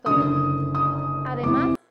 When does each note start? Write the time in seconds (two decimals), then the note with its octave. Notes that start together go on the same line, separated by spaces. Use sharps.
0.06 F#1 F#2 D3 D#6
0.75 D#6
1.43 E2 C3 E3 D6